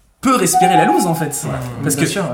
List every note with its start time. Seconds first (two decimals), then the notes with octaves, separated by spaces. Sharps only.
0.53 F#5
0.60 G5
0.75 G#5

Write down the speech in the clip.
peux respirer la loose en fait. Parce que, sûr, ouais.